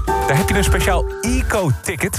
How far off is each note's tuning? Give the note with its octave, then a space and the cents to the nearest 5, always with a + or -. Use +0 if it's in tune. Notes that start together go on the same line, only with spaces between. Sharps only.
G4 +0 A5 +20